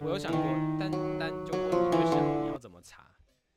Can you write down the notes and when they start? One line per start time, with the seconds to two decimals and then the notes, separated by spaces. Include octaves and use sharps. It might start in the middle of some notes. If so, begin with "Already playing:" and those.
Already playing: D3
0.28 D#3 E3
0.93 F#3
1.53 F#3
1.72 F3
1.92 E3
2.12 D3